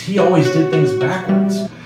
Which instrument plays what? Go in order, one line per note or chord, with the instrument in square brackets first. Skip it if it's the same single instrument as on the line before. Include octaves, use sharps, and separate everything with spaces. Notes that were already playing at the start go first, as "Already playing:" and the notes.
[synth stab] F#4 [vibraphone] C#5
[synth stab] F#4
F#4
F#4
[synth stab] G3 [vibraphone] E5